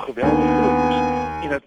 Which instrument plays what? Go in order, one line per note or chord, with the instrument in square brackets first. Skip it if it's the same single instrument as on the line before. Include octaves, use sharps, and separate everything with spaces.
[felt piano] D#2 [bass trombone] B3 [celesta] D4 D#4 [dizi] G#5